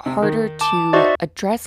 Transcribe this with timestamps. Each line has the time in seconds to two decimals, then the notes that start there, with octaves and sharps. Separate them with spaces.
0.06 C3
0.22 D#3
0.61 A5 D6
0.93 D#4 F#4 C5 D5 E5 C#6